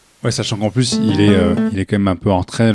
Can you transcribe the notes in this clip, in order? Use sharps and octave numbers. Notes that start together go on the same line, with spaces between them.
A3
D#3
G#3
A3